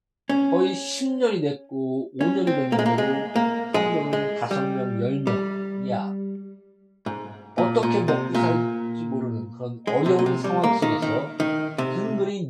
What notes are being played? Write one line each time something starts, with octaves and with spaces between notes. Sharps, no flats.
C#4
C#4
C4
A#3
G#3
A#3
G#3
A#3
G#3
G#3
G3
G3
G#2
A#2
A#2
C3
A#2
G#3
C3
A#2
C3
G3
A#3
D#3
D#3
D#3
C3